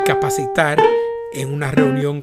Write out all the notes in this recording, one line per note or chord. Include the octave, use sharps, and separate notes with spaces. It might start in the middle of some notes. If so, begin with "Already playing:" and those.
Already playing: G4
A4
A#4
C4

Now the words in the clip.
capacitar en una reunión